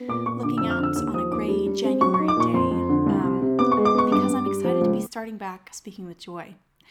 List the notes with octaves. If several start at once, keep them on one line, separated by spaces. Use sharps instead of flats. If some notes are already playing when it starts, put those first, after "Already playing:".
Already playing: B3
A#2 D6
A#2 C#6
D3 D6
F2 E6
F6
D3 E6
D#2 E6
F3 D#6
D#2 D6
G3
G3
C4
F#3 C#6
C#6
D#4
D6
A#2 C#6
F2 C6
F2
D3
C2
C3
C3
B3 D6
C#6
G#3
D6
B3 C#6
G2 D6
G2
G3
F3
C#2